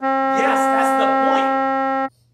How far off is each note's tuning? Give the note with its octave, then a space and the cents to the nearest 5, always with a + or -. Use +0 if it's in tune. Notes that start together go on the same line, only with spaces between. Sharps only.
C4 +40